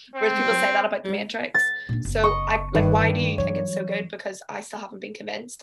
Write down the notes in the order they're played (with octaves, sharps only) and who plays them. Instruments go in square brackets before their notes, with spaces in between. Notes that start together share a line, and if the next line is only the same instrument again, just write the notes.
[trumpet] C4
[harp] A6
[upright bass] A#2 D4
F#1 B3
[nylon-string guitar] D#5 [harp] C#6
[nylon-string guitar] G2 [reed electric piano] D#3 B4
[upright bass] E3 F#3 [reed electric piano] C#5